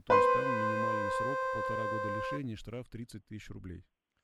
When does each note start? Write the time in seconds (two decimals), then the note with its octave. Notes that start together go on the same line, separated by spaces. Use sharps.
0.10 B4 C5 C6